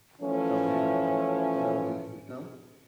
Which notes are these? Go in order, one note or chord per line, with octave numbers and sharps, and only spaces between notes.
E3 F3 A3 C#4